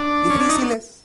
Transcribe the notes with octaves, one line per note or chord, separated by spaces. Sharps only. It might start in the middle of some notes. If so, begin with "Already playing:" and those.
Already playing: D4
C#4
D4
D#4